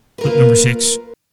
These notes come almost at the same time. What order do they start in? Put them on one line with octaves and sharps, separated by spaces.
B4 A#4 F4 A#3